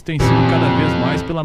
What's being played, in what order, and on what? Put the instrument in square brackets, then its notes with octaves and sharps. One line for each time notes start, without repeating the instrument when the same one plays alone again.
[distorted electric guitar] F2 [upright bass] A#2 [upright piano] E3 G3 C#4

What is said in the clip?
tem sido cada vez mais pela